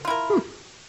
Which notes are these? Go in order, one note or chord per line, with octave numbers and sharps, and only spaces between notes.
E4 F4 A#4